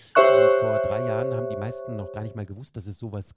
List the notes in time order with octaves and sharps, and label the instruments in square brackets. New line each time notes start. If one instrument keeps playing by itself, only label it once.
[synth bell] G4 C5 C#5 E5 C#6 F#6